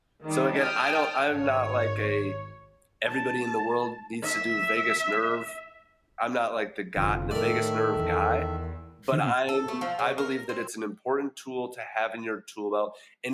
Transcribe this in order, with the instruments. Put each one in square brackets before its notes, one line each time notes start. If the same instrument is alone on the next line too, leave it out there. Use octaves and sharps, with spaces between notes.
[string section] D#3 G3
G5 A5 D#6 F6
G#1 C#5
[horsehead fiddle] A5
E5
[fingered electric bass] F1 F2 D3 [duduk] F4
[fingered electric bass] A2 [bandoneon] D#3 E5 [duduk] A4 [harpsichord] A#4 D5
[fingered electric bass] E2
[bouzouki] A4
A3
F3
C#3
A#4
C4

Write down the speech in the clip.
So again, I don't, I'm not like a, everybody in the world needs to do vagus nerve. I'm not like the guy, the vagus nerve guy, but hmm. I'm, I believe that it's an important tool to have in your tool belt and